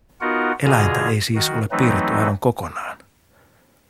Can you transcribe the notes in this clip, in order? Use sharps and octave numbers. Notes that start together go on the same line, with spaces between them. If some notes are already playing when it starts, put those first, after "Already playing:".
B3 D#4 F4 F#4 A#4 F#5
B2 D3 F4 G#4 G#5 A#5
D#3 F#4
E3 F#3 A3 C4 D#4 B4